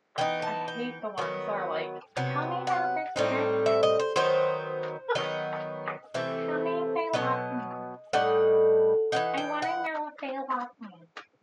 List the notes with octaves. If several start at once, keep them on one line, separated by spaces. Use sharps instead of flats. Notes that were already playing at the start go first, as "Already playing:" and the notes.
E3 B3 D#4 G5
A5
G5
D#3 F#3 B3
C3 F#3 B3
F#5
A2 G3 C4 D#4
E5
D#5
C5
D#3 F#3 B3 D#4 C5
D#3 F#3 B3 D#4 D#5
C3 E3 A3 C4 E5
B2 F#3 B3 D#5
A2 G3 D#4 F#5
E3 B3 D#4 F#5
G5
F#5